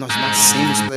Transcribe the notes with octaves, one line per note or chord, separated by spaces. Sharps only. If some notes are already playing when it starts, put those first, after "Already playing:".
G#2